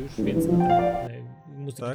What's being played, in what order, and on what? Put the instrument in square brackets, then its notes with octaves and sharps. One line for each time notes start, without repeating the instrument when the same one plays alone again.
[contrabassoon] A2
G2
E3
F3
[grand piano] G5
F5
D5